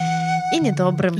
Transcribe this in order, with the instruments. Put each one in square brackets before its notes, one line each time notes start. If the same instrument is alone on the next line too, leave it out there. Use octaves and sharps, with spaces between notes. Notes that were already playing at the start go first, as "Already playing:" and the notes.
Already playing: [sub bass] E3 [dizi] F#5
[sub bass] D3